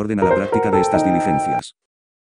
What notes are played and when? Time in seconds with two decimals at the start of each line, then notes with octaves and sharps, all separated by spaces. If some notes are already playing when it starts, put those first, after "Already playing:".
0.22 A#4
0.31 C5
0.52 A#4 F#5
0.73 A4 G5
0.94 D#4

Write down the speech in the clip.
orden a la práctica de estas diligencias.